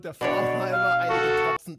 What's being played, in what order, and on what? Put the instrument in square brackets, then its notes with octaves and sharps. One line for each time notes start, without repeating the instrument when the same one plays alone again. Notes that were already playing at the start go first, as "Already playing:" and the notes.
[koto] B2 D4 C#5
[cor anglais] F5
[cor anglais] F#4 [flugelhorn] A4